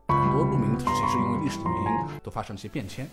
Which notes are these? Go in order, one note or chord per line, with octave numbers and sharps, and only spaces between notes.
C#2 B5 C#6
G3
C3
G3
B3
G2 A#5 C6
G2 B5 C#6
G3
G3
E3
A#1 A#5 C6
G3
G#5 A#5
D3